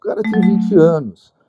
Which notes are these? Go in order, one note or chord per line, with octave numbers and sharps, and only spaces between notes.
A3
F#3
A3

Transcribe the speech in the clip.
o cara tem 20 anos.